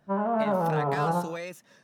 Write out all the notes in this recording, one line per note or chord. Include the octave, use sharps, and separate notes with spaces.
G3
G#3
A#3
A3
G#3
F#3
E3
D#3
D3
C#3
D3
E3
F3